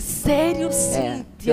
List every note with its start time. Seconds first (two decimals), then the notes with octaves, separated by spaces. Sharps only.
0.23 E2 B2 F#3 C#5
0.48 C#5
0.71 B4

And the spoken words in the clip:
Sério, Cíntia?